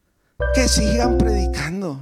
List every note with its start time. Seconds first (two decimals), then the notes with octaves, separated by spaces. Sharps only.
0.40 B1 B4 D5 G6
1.03 B1 C4 F4 F#5